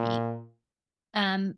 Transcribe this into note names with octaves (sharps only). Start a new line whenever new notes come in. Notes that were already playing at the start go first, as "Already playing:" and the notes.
Already playing: A#2